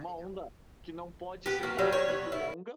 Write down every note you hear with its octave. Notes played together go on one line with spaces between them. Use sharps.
B3 G4
A#3 F#4
F#3 G3
C#5
B3
E4